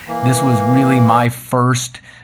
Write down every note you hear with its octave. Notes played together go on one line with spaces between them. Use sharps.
E3 A#3